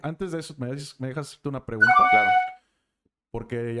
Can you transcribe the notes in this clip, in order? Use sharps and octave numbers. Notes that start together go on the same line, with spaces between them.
F#6
F#5
D6
F#5